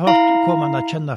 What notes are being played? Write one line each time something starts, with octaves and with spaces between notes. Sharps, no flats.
E4 F5 A#5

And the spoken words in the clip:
hatt kom han a kjenna